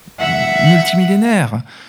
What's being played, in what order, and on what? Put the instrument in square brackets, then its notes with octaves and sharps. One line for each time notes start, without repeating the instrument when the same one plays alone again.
[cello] E5 F#5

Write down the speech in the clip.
multimillénaire,